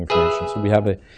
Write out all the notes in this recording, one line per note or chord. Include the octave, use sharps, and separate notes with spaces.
G#4 B4 E5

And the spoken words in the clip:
information. So we have a,